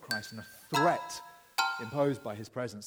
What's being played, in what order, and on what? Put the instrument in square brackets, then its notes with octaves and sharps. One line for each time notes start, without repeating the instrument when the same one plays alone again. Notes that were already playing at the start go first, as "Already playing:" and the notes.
[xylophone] G6
F5 A#5 B5 E6 G#6
G5 A5 A#5 C6 F6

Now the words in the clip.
Christ and a threat imposed by his presence,